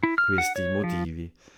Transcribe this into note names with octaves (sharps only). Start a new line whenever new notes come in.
E4
F6
F#5
C#5
F3